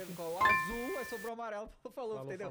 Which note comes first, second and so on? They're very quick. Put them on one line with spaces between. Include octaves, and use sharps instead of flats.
C6 A6 D7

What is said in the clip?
Ravenclaw é o azul, aí sobrou o amarelo Lufa-Lufa, Falou, entendeu?